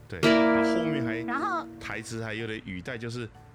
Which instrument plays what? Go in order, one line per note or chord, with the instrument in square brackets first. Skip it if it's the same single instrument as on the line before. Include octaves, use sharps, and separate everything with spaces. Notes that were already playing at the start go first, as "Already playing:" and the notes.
[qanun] A#3 E4 A#4 D5